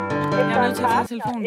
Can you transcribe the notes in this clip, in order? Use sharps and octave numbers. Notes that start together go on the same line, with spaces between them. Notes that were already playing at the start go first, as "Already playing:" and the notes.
Already playing: G2 E4
D3
G3
G2
G2
F#4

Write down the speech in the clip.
efter Jeg er nødt til at tage telefonen.